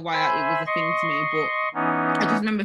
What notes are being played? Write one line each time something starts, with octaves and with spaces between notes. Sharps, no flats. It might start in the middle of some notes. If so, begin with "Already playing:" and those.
C5 E5 G#5 B5
D#5 C6 C#6
E3 B3 C#4 D#4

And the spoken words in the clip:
why I, it was a thing to me, but I just remember